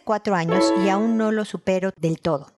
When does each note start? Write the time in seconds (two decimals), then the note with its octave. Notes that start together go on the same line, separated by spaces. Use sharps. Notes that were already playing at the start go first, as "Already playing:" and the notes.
0.49 A4
0.51 C#5
0.54 E4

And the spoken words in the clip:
cuatro años y aún no lo supero del todo.